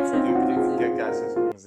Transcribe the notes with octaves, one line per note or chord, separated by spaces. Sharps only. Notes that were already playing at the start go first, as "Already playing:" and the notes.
Already playing: C#4 F4
C4 D#4
F4
D#4 F#4
F4 G#4
F4 G#4
F#4 A#4
F4 G#4